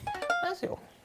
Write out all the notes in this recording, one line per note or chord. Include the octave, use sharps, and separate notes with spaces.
G#5
F#4
D5
F5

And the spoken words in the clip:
ez jó,